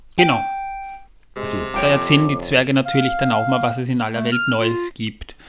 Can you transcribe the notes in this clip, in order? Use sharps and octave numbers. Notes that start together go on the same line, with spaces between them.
G5
C3 G#3
F2 C#5 G5 A5 D6
F5
A3
F6
F4